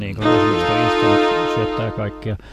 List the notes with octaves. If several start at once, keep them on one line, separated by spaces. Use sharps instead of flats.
D#4 F4 A4